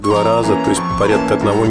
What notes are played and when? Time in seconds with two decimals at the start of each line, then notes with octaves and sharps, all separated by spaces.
0.04 C#6
0.11 F2 A#5
0.43 E3 A#3 C#4 A#5
0.77 F2 C#6
1.10 E3 A#3 C#4 A5
1.42 G2 A#5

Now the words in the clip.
два раза, то есть порядка 1